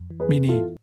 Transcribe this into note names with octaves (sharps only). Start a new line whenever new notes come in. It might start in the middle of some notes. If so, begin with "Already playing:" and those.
Already playing: F2
E3
G#4 B4
B3
E4 F4 A4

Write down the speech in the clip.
meine